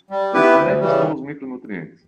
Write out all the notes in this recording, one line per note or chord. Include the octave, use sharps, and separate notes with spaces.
G3
B3 E4 G4 B4
D2
C#3 E3 G3